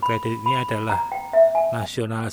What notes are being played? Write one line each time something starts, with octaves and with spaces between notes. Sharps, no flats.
B5
B5
A#5
G5
E5
G#5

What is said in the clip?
kredit ini adalah nasional